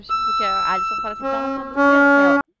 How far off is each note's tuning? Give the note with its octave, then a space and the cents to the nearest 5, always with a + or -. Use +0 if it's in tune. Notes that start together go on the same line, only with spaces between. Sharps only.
E6 +10
C#4 -40
C#4 +30